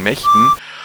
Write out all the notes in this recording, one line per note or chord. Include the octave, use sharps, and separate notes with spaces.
D6